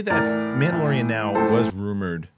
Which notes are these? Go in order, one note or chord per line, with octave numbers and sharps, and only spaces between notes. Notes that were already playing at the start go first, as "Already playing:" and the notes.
A2 E3 A#4 D5
A2 E3
A2 E3 A4 C5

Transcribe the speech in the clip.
that Mandalorian now was rumored